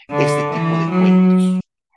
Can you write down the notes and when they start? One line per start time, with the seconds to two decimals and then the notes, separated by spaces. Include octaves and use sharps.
0.11 D3
0.51 E3
0.90 F#3